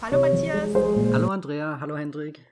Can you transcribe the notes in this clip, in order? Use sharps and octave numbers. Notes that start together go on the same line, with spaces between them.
C3 C#5
F3
G#3
G#3 C5
A#2